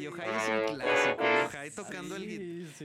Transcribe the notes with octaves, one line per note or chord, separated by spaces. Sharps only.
A2
D#2 B2 D4 G#4 B4 C#5
A#3 D4 E4 F4 A4